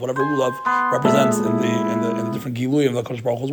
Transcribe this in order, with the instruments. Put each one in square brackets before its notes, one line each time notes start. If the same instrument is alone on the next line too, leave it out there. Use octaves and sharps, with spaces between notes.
[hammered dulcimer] C5 G#5
[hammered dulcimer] B3 [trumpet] C6
[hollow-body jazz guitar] A#2 G#3 A4 [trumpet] E5
[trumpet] E4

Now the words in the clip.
whatever lulav represents in the in the in the different giluyim of the Baruch Hu's